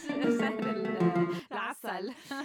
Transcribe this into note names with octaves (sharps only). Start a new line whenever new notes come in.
D4
A#3
A3
A3
A3
F3
F3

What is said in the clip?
شهر العسل.